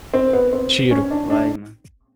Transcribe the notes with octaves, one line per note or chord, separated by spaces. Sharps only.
C4
B3
C4
C#4
D4
D4